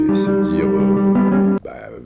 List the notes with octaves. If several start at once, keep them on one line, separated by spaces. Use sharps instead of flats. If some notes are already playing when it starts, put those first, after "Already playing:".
Already playing: D#4
G3
G3
G3
G3
G3
G3
G3 B3
G3 C#4